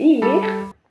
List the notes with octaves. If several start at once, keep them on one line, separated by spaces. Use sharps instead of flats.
G3 A4
A4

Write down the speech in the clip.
ich,